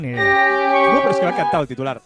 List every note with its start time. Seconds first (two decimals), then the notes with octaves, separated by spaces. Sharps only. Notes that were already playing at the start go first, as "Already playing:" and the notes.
0.18 C#4 G4 A#6
0.74 C#6
1.29 B3 G#5